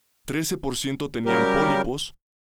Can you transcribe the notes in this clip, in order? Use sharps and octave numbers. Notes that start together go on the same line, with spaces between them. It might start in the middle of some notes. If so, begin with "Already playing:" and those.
C#3 F#3 G3 G4 A#4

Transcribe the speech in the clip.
13% tenían pólipos,